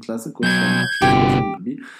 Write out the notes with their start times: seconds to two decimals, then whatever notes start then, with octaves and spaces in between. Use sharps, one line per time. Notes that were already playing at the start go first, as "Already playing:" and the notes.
0.43 B2 F#3 G6 G#6
1.02 G1 C3 F#4 G4